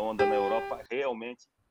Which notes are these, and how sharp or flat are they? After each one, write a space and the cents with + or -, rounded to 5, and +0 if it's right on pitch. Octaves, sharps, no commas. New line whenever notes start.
G4 +10